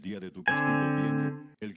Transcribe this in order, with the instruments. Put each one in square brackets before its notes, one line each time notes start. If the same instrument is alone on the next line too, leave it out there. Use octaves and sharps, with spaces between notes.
[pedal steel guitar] D3 C4 G#5